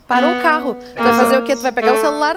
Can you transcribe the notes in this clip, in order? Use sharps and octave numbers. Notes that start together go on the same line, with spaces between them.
B3
A#3
A3